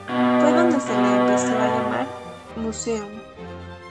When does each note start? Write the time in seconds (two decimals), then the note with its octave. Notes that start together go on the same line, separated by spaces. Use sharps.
0.09 B2
0.88 B2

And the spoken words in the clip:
fue donde se le empezó a llamar museum.